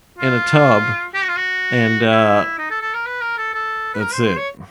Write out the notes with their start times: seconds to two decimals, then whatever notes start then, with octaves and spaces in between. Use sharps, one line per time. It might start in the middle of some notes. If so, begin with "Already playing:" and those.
0.18 F4
1.14 G4
1.22 F#4
1.28 F4
1.36 F#4
2.10 E4
2.58 D#4
2.70 A4
2.81 A4
2.94 A#4
3.06 B4
3.21 A#4
3.37 A4
3.54 A4
3.94 B4
4.02 A#4
4.13 C5
4.26 C5
4.37 C#5